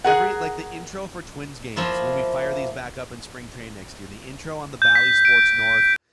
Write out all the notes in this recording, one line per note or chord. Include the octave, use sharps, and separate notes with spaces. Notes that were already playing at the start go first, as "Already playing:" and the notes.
G#4 A#4 F#5
F3 A#3 E4 F4
G6
B6
D7